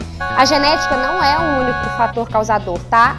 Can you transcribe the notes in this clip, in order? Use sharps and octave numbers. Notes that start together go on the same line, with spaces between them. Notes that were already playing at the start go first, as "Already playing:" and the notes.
C#5 F#5 G#5